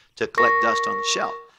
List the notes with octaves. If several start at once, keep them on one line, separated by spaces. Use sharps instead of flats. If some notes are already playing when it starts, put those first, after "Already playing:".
A#4 C#6 A#6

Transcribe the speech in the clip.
to collect dust on the shelf.